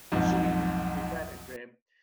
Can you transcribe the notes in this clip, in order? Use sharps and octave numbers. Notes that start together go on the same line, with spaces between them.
B1 F2 G#2